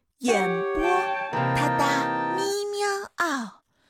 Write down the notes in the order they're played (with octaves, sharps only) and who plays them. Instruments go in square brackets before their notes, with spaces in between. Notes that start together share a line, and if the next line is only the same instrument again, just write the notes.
[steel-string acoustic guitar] G4 F#5 [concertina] C#5
[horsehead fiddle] G5 A5
[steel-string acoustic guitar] C3 E3 [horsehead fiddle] A#3 [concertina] D#4 G5 A5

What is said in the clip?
演播他哒咪喵奥。